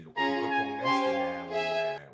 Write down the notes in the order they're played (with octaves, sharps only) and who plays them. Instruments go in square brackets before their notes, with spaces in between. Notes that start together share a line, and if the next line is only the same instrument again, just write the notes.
[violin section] C#4 F4 G#4 [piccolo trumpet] A#5
[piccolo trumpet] G#5
[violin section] C#4 G4 C5 F5 G#5 [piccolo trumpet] C6
[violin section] G#4 E5 G#5